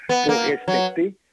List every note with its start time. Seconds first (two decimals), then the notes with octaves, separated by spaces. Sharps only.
0.09 B3
0.29 A#3
0.68 F#3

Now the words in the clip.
pour respecter